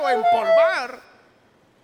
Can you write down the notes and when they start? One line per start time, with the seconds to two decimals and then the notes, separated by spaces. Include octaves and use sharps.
0.04 F#5
0.14 A4
0.23 F5
0.33 A5
0.43 E5